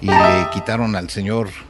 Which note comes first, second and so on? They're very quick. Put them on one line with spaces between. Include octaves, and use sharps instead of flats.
G4 A#5 A5 D#5 E5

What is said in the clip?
y le quitaron al señor